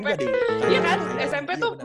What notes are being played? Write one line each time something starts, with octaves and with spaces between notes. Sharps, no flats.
C#5
C5
B4
A#4
A2 A4
F#3 G#4 A#4